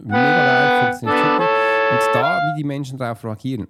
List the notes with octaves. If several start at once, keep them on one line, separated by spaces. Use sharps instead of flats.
B3 F#5 G5
B3 D4 A4
A4 C#5
F5 F6